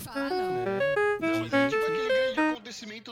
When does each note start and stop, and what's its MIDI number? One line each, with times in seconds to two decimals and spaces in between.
0.15 0.28 61
0.30 0.64 66
0.66 0.75 55
0.80 0.93 73
0.96 1.13 68
1.22 1.41 64
1.53 1.66 61
1.72 2.09 69
2.09 2.29 72
2.37 2.51 63